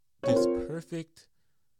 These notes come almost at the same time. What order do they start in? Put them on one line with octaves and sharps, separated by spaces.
C#5 C4 A#4 F4